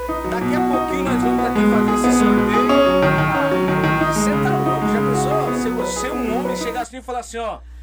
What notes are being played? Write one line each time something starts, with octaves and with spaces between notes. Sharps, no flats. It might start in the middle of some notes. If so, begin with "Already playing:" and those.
Already playing: B4
D#4
F#3
B2
F#4
D#4
F#3
B2
F#4
B3
G#3
B2
G#4
B3
G#3
B2
G#4
C#4
F#3
D#3
D#3
C#4
F#3
D#3
D#3
D#4
G#3
C#3
F#4
D#4
G#3
C#3
F#4
G#4
B3
F#3
B4
G#4
B3
F#3
B4
D#4